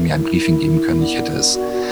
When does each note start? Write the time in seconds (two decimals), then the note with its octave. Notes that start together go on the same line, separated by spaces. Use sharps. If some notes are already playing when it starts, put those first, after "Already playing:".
Already playing: D4 A#4 E5
0.13 E4
0.41 D4 A#4 E5
0.98 B3 D4 A#4 D5 F#5
1.53 B3 D4 F#4 A#4 D5 F#5
1.73 F#4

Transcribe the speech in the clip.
mir ein Briefing geben können. Ich hätte es